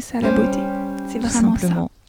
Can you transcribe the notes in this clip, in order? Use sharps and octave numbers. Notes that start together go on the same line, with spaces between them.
G3 C#4 G4 C5